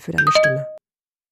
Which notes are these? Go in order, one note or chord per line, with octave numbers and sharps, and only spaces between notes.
G6
D#6
D#5
G#6